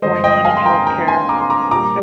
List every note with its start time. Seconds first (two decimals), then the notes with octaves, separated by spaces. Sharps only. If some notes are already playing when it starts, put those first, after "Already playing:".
0.02 G2 D3 G#3 C5 D#5
0.24 D#5 G5
0.45 F5 G#5
0.57 C6
0.66 G5 A#5
0.87 G5 A#5
1.08 G#5 C6
1.29 A#5 D6
1.40 C6
1.50 A#5 D6
1.71 A#2 G3 A#5 D6